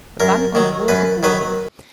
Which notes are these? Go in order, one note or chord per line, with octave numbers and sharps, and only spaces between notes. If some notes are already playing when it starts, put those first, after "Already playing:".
F#2 A#4
D#3 F#3
F#2 B4
D#3 F#3 B4